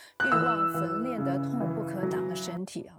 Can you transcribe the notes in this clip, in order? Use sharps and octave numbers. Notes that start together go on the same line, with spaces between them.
F#6
E3 E6
E3
C#3
E3
F#3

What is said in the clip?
欲望焚炼的痛不可挡的身体啊。